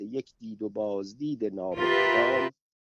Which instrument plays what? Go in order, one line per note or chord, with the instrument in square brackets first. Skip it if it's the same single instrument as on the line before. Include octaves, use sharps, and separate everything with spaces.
[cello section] F4 G4 A#4 B4 E5